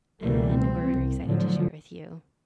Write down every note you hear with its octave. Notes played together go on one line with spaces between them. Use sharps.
C#2 B2 E3 G3 A3 A#3
C4
C2
A2 D3 F3 F#3